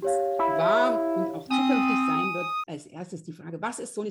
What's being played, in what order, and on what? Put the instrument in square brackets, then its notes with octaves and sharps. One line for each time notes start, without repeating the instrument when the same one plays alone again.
[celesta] G4 C#5 F5
[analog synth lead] E4
[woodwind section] C4 [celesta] G#5 [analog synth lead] D#6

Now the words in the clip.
Gast war und auch zukünftig sein wird, als erstes die Frage, was ist so eine